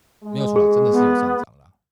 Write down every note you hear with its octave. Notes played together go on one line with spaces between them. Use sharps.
G#3
G#4
B3